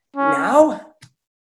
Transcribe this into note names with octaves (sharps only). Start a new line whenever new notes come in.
C#4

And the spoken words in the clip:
now?